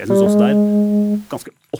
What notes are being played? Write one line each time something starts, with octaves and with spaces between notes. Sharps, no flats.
G3
G#3